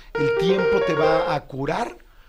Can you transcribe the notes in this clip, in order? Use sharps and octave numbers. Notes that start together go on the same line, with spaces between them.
A#4
G4
C5
A#4
C#5
A#4
C5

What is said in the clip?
¿El tiempo te va a curar